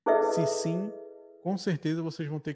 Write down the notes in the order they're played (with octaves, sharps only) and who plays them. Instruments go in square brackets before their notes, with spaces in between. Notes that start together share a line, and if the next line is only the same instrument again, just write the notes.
[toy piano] E4 G#4 A4 B4 D#5 E5